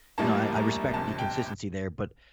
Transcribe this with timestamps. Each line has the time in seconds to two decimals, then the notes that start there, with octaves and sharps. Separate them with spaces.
0.18 A#1 A2 G3 A#3 A5
0.55 A#5
0.93 G1 F2 C3 A5
1.19 G5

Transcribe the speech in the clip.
you know I, I respect the consistency there, but